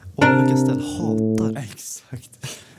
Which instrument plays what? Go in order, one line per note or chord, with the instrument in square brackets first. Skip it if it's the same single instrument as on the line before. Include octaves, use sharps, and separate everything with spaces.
[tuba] C3 [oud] D4 A#4
[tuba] A2